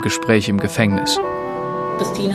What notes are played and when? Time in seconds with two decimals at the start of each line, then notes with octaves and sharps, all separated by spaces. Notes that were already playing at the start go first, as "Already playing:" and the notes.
Already playing: E4
0.09 E3
0.25 A3
0.42 E3
0.57 E3
0.74 E3
0.89 E3 D4
1.06 E3
1.15 G4
1.22 E3 D4 F#4
1.38 C4
1.55 E3
1.70 E3
1.87 A3
2.03 E3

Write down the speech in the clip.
Gespräch im Gefängnis. Christine